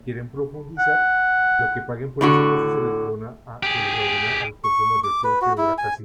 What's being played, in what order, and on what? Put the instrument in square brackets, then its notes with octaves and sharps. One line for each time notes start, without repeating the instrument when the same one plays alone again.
[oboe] F#5
[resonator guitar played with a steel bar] A2 D3 F#4
[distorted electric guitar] G4 G#4
[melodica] C#6
D6
B4
F#4
E4
G#5